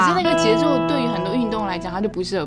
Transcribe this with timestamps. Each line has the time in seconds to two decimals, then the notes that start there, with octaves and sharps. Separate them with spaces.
0.25 E3 E4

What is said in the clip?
可是那个节奏对于很多运动来讲，它就不适合。